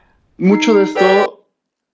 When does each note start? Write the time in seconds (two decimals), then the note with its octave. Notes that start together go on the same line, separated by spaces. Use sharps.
0.51 D#4 C7
0.95 G4 A4 B4 D5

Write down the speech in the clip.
Mucho de esto,